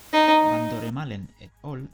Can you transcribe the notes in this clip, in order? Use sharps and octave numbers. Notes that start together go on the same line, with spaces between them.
D#4